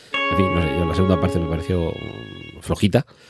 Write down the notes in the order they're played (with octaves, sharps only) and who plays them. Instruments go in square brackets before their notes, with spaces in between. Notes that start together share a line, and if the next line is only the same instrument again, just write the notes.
[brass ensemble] C#4 G#4 [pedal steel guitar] C#5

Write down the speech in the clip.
En fin, no sé, yo la segunda parte me pareció flojita.